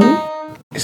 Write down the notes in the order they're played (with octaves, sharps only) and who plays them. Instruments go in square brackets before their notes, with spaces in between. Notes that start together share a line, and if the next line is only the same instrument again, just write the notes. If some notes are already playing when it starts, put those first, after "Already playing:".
[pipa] D#4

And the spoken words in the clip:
Mhm. Is